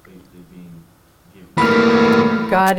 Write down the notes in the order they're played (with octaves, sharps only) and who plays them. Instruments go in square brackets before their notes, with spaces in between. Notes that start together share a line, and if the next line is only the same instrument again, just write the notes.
[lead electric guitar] E3 A#3 [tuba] A3 [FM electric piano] B5 F6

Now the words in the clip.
faith they're being given. God